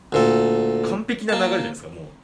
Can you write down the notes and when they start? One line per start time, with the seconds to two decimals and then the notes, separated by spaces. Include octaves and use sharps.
0.12 D2 A#2 A4
1.29 A#3 A5